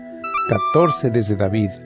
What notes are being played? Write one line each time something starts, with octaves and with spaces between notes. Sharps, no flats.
E6
D6
E6
D6